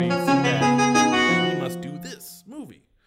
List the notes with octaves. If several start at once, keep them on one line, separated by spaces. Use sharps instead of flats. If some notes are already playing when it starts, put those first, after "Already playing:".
Already playing: F3
C#4
C#3 C#4
B3
B3 G#4
G#4
D#4 G#4
F#4
F3